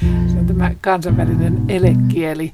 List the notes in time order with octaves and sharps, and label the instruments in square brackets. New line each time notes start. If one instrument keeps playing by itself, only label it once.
[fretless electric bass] B1 F2 F3
F#1 G#2 B2
B2 G3 B3